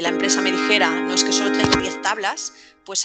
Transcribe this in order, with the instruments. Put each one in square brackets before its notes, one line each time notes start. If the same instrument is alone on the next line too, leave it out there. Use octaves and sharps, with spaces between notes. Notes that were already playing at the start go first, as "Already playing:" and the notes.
[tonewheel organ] C4 D#4 G#4 A#4